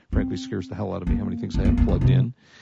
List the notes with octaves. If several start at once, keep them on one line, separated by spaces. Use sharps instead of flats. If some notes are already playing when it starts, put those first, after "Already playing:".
C4
A#3
A#3
A#3
A#3
D3
C3